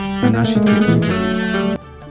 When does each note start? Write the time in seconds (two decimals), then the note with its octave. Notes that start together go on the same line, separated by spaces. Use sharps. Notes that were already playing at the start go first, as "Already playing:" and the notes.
Already playing: G3
0.23 B3
0.34 A#3
0.44 A3
0.55 G#3
0.66 G3 G#3
0.81 B3
0.88 E3
1.02 G#3
1.10 F#3 A3
1.54 G3